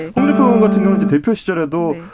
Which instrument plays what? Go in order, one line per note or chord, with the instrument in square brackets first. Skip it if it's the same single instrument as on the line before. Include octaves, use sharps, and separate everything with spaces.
[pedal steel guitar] G3 A3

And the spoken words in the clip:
홍준표 의원 같은 경우는 이제 대표 시절에도